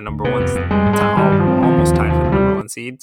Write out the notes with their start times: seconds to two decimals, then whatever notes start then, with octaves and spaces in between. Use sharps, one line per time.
0.08 D2
0.24 C3 B3
0.40 F2
0.55 F2
0.71 G3 G#3
0.86 G#2
0.93 G#3
1.02 G#2
1.17 D#3 G3
1.32 G2
1.39 F3
1.47 C4
1.63 D#3 F3
1.78 D#2
1.93 D#2
2.09 C3 F3
2.24 D2
2.32 G3